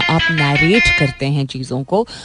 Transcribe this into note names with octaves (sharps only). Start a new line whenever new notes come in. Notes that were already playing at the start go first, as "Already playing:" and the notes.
F4
E4
F4
F#4
F4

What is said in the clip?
आप नरेट करते हैं चीज़ों को